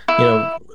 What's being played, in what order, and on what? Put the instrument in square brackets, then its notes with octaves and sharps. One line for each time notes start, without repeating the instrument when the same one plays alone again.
[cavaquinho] E4